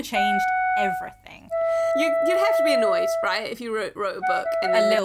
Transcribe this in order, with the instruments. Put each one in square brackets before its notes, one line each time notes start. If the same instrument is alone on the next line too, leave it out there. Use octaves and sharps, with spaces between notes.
[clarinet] F#5
E5
F#5
E5
F#5
E5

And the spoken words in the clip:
changed everything. You, you'd have to be annoyed, right, if you wrote, wrote a book and then the